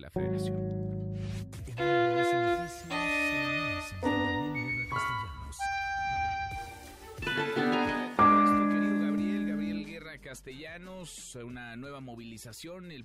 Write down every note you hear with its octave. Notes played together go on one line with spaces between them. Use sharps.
G#1 F#3
F4 B4
F4
D4 D#5
B3 D4 A#5
C#7
B5 C#6 F6
G5
B4 A5
C#4 A4 A5
B3 D4 G4
G#5 A#5
B3 D#5
G#3 D4 D6